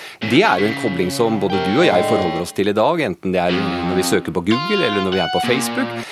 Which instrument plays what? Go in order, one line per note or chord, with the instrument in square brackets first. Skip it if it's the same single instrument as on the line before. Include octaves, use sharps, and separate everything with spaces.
[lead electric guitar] E2 A2
C#4 C#5
C#3
[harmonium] C3 A#4 [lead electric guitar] C#5 G5
[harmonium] A2 D3 G#3
[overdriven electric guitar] F2
F4
F#5
A#2